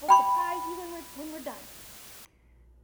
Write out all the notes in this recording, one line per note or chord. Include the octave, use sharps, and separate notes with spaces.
G5 B5 C#6